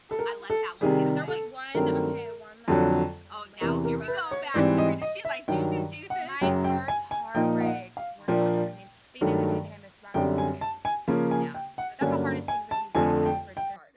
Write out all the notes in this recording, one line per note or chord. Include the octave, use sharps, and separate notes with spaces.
A4
A#4
A4
C3 D#3 G3 G#4
A4
G2 D#3 F#3 A3 C4 A#4
F2 D3 F#3
E2 C3 E3 A#4
A#4
B4
C#5
G#2 E3 G3 C4 D5
D#5
D#5
E5
G2 D#3 F#3 G5
F#5
F#2 C#3 F#3 G5
G5
G#5
G#5
A#2 F3 A#3 D#4 G5
F5
F#5
F5
A#2 F3 A#3 D4 G5
G2 D#3 F#3 A3
F#2 D3 G3 C4 G5
G#5
A5
G#5
C#3 F3 A#3 C#4
G#5
G5
F#5
G2 D3 F#3 A#3 C#4 G#5
G#5
A5
F2 D3 F3 A3 G#5
G5
G5